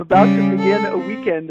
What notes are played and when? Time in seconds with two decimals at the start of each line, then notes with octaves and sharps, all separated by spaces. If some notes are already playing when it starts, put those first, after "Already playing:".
0.11 C#3 G3
0.59 A4
0.98 C4